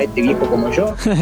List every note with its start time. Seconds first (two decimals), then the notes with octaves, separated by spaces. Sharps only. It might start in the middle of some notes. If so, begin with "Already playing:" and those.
Already playing: A2 G#3
0.18 C#5
0.27 C#2 B2 F#3 A3 B4
0.41 A4
0.54 G#4
0.66 A4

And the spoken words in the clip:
este viejo como yo.